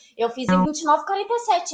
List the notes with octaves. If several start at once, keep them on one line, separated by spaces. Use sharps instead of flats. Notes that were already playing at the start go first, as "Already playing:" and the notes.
F#3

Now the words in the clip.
Eu fiz em 29,47.